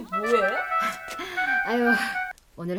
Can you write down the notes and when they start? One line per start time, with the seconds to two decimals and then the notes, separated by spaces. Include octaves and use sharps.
0.13 E5
0.23 D5
0.32 E5
0.42 G5
0.56 F#5
0.71 E5
1.37 F#5
1.47 G5
1.85 G5
2.14 F#5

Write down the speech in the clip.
뭐해? 아유, 오늘